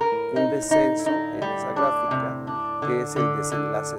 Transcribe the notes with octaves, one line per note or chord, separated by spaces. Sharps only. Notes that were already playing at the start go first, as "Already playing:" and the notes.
A#4
D#4
D#4
D#4
G3
D4
C3
D4
D3
D3
D3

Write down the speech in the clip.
un descenso en esa gráfica que es el desenlace